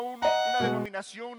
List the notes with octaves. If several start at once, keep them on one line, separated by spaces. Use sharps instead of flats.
D#5 F#5 A#5
B2 G#3 B3